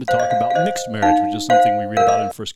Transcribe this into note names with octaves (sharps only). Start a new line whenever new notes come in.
C5 F5
D#5
F5
F5
C5 D#5
D#4 F5
C5 F5
A#4 F5
D#5